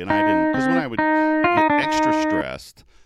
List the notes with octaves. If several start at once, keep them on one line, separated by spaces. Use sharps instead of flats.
D#4
C4
D#4
F4
D#4
D4
D#4